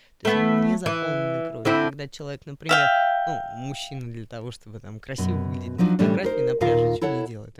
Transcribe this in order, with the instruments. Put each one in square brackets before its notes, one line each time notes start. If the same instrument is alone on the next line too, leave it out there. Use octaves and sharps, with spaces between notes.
[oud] A3 B3
E3
D3 C4 E4
[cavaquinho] E5 F5 G5
[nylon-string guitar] F#2 B2
F3 F#3 D4 D#4
A2 E3 G3 A3 C#4 D4
D#4 A#4 C5
D#2 A#2 D#4 F4 A#4 F5
E4 A4 C#5 F#5